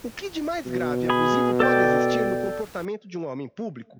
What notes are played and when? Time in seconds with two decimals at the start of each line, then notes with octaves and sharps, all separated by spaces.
0.66 B2
1.10 G#4 B5
1.60 A4 D5 G5